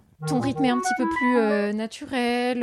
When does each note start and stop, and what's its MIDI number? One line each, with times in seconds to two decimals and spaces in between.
0.22 0.34 51
0.39 0.48 46
0.53 0.67 51
0.70 0.82 66
0.85 0.94 78
0.99 1.14 64
1.16 1.32 83
1.34 1.47 61
1.50 1.62 74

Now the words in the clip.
ton rythme est un petit peu plus euh, naturel.